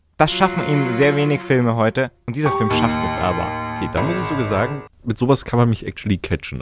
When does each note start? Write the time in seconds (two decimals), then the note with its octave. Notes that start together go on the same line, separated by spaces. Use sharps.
0.24 F#3 F4
2.45 G4 C#6
2.70 D#2 A2
3.97 G#1